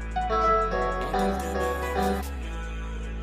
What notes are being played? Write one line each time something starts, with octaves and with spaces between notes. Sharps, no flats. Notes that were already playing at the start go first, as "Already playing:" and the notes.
F#5
A3 E4
E5
B2 C#5
G3 B3 D4
B2 C#5
B4
G3 B3 D4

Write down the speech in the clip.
On t'a le TBMF.